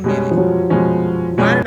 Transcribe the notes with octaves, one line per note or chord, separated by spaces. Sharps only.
B2 G3 G#3 C#4
F3
F#3
B2 F3 G#3 C#4
B2 G#3 C#4